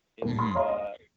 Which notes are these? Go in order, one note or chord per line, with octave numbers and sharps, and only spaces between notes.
D#2 G3
C6 D#6
C#5 D#5 F5 A#5 C6
D#5